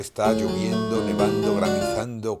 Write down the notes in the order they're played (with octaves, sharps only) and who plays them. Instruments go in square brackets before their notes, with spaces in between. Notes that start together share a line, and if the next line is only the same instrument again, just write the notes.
[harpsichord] A2 G#4
F#3
A3
G#2
E3 G4
G#3
D4 F#4
F4